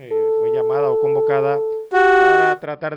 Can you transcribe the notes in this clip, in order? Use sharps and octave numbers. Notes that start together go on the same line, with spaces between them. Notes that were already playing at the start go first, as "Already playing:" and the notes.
A4
F#4 G4